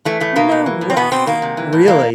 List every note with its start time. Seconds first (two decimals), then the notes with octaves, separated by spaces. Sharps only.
0.05 E3 A3
0.20 A2 A3
0.36 B2 A#3
0.52 B2
0.66 E3
0.81 A2
0.90 C4
0.96 B2 B3
1.11 B2 C4
1.27 D#3 A#3
1.42 C3
1.57 E3
1.73 A2
1.88 E3 A#3